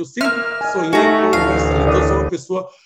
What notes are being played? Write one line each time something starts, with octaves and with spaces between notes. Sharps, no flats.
A#3 E5 F6
D#5 G#5
A3 D#4 F#4 G4 G#5 A#5
A1 D2 F5
A#4 D5 D#6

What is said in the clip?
eu sempre sonhei com o mestre Sala. Então, eu sou uma pessoa